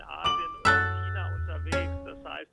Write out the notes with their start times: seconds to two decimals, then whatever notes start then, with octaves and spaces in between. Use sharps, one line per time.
0.24 D6 F#7
0.65 F#2 F#3 A4 E5 E6 F#6 A6
1.38 E2
1.72 C#4 C#5